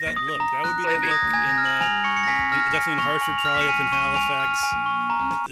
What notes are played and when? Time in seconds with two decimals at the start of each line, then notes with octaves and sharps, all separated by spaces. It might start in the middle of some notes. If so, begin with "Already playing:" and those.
Already playing: A#6
0.16 D#6
0.40 A#5
0.64 F#6
0.87 A#5 A#6
1.03 G#6
1.11 D#6 A#6
1.33 G#5 G#6
1.49 A#6
1.58 F6
1.65 F#7
1.81 G#5 F7
2.04 C#6 C#7
2.16 C#7
2.23 A#6
2.28 G#5 B6
2.52 F6 A#6
2.74 G#5 C#7
2.98 C#6 F7
3.21 G#5 F#7
3.38 F7
3.45 F6
3.54 B6
3.61 C#7
3.68 G#5 D#7
3.92 C#6 D#7
4.15 G#5 F7
4.40 F6
4.63 G#5
4.86 C#6
5.10 A#5